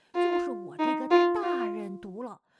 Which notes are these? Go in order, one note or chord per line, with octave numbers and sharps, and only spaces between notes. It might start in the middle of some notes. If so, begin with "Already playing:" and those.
F4
D#4
F4
F4